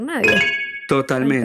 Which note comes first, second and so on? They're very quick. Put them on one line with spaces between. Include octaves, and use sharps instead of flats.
D#7 G#6 F#7 F7 C#7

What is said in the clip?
nadie. Totalmente.